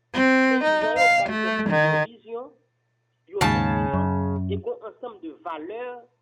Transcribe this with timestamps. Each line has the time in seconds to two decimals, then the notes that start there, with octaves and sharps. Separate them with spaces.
0.14 C4
0.64 D#4
0.97 F5
1.30 A3
1.70 D#3
3.41 D#2 G#2 C#3 A5
3.93 F#2